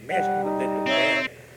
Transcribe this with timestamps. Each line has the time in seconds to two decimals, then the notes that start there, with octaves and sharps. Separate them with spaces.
0.11 G3 F#5
0.44 D#4
0.86 C4 C#5 E5